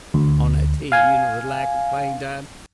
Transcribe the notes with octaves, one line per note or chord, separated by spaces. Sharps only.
D2
F5 G#5